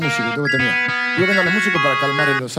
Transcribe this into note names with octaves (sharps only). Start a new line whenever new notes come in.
A#3 F6
G#6 B6 F7
B3
B3 F6
F#4
G#6 B6 F7
F#4
G#4 C#6
F#6 A#6 F7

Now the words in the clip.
músicos, tengo que terminar. Digo, vengan los músicos para calmar los